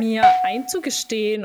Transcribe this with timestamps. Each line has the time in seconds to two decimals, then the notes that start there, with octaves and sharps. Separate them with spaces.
0.23 F#5